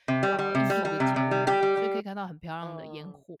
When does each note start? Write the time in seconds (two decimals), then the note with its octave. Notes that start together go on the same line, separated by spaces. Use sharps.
0.08 C3
0.23 G3
0.39 G3
0.55 C3
0.70 G3
0.85 G3
1.00 C3
1.16 C3
1.31 G3
1.47 G3 G4
1.63 G3
1.77 G3